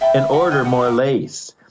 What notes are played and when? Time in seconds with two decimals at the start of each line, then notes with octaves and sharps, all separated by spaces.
0.01 E5 G5 A5 B5
0.17 B5
0.33 F#4 A#4 B5
0.50 F4 D#5 G5
0.65 F#4 G4 B5
0.81 A#4 F5